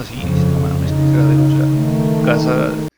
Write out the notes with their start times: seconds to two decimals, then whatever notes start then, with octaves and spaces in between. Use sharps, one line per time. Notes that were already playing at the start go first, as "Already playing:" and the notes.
0.14 F2 C#3
0.84 C#3 D#4
1.71 D#3 A3